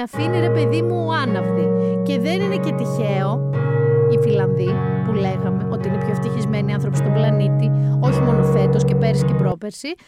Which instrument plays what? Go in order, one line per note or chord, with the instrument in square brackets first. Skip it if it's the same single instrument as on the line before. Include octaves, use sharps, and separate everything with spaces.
[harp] A#2 G#3 C#4
F#3 C#4 A#4 C#5
C#3 G#3 D#4 G#4 C#5
A#2 A#3 C#4
F#2 F#3 C#4 F#4
F#2 C#3 A#3 C#4 G#4
C#3 G#3 D#4
C#2 C#3 F#3 A#3 F#4
D#3 G#3 D#4 G#4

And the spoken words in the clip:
αφήνει ρε παιδί μου άναυδη. Και δεν είναι και τυχαίο, οι Φιλανδοί, που λέγαμε ότι είναι οι πιο ευτυχισμένοι άνθρωποι στον πλανήτη, όχι μόνο φέτος και πέρυσι και πρόπερσι,